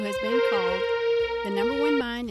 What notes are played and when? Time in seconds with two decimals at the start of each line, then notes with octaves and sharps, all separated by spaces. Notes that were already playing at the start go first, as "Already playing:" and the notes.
Already playing: C5
0.25 A#4
1.52 A#4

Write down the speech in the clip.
has been called the number one mind